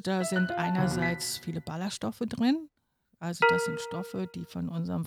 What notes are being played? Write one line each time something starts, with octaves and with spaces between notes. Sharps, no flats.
E5
F#6
F4
A5
D#2
B2
B6
A#4 A#5 F6 B6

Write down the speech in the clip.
da sind einerseits viele Ballaststoffe drin. Also das sind Stoffe, die von unserem